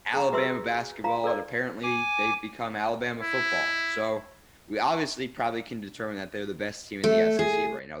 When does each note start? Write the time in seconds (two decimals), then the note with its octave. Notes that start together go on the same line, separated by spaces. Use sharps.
0.14 G#4 A#5
0.33 F#4 B4 E5 C6 C#6 E6
1.04 F4 F5 A#5
1.24 A4 A#4 D5
1.83 G#5 D6
3.22 E4
7.04 A3
7.39 G#4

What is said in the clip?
Alabama basketball. And apparently they've become Alabama football. So we obviously probably can determine that they're the best team in the SEC right now.